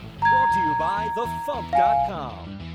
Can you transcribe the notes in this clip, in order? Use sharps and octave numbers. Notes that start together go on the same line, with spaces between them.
A#5 G#6
F5 G#5